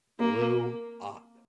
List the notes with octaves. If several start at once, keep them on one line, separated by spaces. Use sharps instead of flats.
A#3